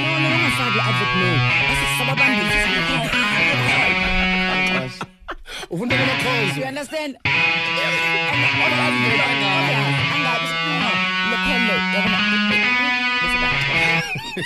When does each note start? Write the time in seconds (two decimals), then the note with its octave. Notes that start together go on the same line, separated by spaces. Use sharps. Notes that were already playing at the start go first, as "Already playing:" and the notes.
Already playing: C#3
0.29 B2
1.50 E3
1.62 C#3
2.18 B3
2.28 G#3
2.50 G#3
2.64 F#3
2.79 E3
3.13 B3
3.23 G#3
3.31 C#3
3.38 E3
3.53 B2
3.68 C#3
3.82 F#3
5.91 B2
6.02 C#3
7.26 C#3
7.34 E3
8.33 B2
8.44 C#3
8.56 C#3
8.67 B2
9.11 C#3
9.98 E3
10.81 G#3
10.87 F#3
12.07 F#3
12.18 G#3
12.51 G#3
12.63 B3
13.51 C#3
13.73 E3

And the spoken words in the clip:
no no no ungafaki le advert no. Basa sababambile. Sesenye call sesenye call. Ngixosha ufunda nama calls? You understand? And then Ama obviously adverts lo- angaka? obvious angabi. Bese no le call le yabona eh, eh, uh, bese bayangixosha